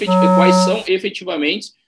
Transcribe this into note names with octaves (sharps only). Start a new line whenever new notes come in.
F#3